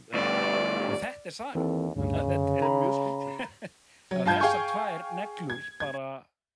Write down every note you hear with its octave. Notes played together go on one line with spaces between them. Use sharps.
D2 G2 D5
D#2 E3 C4 A4
D2 G2 C#3
F#2 D3
A#5 B5
F#3
G2 F4 A5 G6 G#6
G#4 F5 G5 G#5 C#6 G6
G#6
G#6